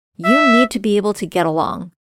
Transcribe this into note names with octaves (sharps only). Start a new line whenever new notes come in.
E5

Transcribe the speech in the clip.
you need to be able to get along.